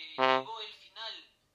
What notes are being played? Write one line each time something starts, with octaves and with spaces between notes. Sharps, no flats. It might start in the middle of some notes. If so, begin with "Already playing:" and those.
C3